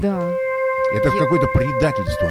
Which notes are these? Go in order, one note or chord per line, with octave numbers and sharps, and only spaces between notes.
C5
D5